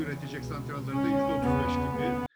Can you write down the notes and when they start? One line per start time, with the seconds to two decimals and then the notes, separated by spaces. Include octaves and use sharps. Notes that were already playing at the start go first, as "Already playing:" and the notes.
Already playing: E2 C#3
0.38 C#2 B2
0.90 C#2 B2 C#4
1.43 E2 C#3 B3
1.95 D2 C#3 B3